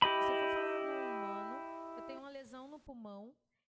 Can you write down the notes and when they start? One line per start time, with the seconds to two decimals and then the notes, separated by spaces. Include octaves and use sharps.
0.02 E4 G4 D#5 B5